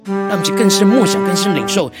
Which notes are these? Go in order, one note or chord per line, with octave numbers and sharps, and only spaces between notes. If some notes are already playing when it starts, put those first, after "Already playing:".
G3